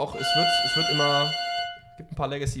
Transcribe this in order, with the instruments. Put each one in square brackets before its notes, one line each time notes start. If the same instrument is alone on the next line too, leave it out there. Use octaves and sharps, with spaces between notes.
[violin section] F5 F#6